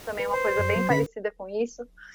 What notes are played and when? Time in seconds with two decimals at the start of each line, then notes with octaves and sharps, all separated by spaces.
0.19 B4
0.33 C5
0.59 F#2
0.76 F#3
0.90 D3 C#4 B4 B5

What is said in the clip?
também uma coisa bem parecida com isso.